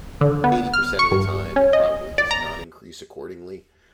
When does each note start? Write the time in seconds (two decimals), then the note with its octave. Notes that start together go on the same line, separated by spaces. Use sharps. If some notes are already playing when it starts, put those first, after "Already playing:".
0.21 D3
0.44 B3
0.74 F6
0.99 C#6
1.11 G2
1.56 C#4
1.73 D#5
2.18 D5
2.31 A#5